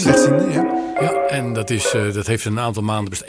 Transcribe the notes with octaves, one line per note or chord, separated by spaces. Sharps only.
C4 D4 E4 G#4 C5 C#5
E4 F#5
G4 C#5 F5
B4 C#5